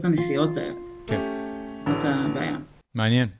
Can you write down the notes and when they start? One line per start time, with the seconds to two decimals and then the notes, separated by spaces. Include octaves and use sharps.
0.18 F4
1.09 A3 C#4 G4
1.86 A1 D3 E3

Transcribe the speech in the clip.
את הנסיעות האלה. כן. זאת הבעיה. מעניין.